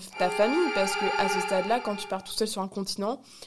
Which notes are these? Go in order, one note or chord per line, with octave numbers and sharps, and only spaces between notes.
G4 G#4 A5 F6 D7